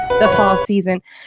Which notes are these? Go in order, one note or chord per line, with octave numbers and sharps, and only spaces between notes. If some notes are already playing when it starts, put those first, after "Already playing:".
Already playing: F#5
B4
C#5
B4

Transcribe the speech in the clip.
the fall season.